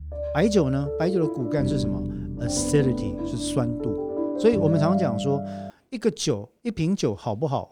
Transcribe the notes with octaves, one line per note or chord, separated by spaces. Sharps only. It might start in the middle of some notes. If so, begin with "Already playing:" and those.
Already playing: D2
D5
A4
F4
E4
D4
F1 E2 B2 G3
D4
C4
B3
A3
B3
D4
E4
D4
A4
G4
D4
E4
C5
G2 E3 G3 D5
E5
F5
F5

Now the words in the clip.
白酒呢，白酒的骨干是什么？acidity 是酸度。所以我们常讲说。一个酒，一瓶酒好不好？